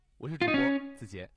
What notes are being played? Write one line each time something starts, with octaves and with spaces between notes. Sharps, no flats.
F4
D#4
C#4